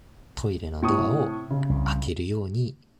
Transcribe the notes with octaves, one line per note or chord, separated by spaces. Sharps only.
A2 C#6 D#6
C3
C#3
C2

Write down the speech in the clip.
トイレのドアを開けるように